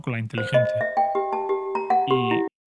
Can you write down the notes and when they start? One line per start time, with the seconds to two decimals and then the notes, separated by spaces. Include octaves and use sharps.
0.38 C5
0.54 D#5
0.81 E5
0.97 G5
1.15 G4
1.33 A5
1.49 G4
1.75 A#5
1.90 F#5
2.10 G4
2.31 E4